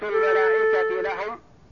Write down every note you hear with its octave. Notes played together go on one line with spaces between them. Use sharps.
A4